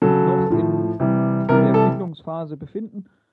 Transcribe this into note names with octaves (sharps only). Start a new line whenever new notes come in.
C#3 F#3 A4
A2 F3
C3 E3 G3
C3 E3 G3 A#4
A4